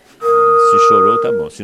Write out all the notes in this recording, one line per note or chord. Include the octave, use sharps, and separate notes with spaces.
A#4 D#6